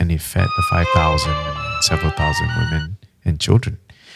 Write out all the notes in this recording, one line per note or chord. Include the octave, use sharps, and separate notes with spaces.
D#6
C5
D5
E6
G4
A#5
F#6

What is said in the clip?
and he fed the 5000 and several thousand women and children